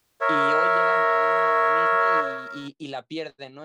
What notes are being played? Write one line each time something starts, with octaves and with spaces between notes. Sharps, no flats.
A#4 C#5 E5